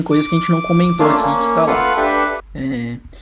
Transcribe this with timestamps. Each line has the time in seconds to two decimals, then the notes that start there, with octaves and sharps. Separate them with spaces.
0.11 D6
0.99 A3 A#3 C#4 D4 F4
1.23 A#3 C#4
1.67 A3 F4 B4 F#5
1.97 D4 G4 A4 B4 E5